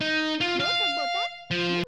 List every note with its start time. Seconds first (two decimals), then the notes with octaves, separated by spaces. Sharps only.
0.01 D#4
0.41 F4
0.60 F5
1.51 F3